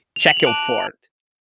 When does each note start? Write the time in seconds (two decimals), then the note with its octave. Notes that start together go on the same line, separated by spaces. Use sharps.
0.16 F7
0.27 F#7
0.37 F7
0.46 A5 D6 F#6 D7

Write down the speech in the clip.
Shackelford.